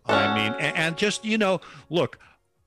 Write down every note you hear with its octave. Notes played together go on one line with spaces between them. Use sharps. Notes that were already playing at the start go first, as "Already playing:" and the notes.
C#4 F#4 A4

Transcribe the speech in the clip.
I mean, and, and just, you know, look,